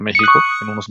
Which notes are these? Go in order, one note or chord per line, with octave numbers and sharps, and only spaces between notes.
C#6 D#6 F#6 C#7